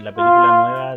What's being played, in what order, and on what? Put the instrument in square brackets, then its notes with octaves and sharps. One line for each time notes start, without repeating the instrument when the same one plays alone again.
[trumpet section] F4